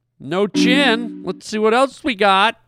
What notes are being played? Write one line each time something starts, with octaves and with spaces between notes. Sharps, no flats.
F#3 B3 D4 F#4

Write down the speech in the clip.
No chin. Let's see what else we got.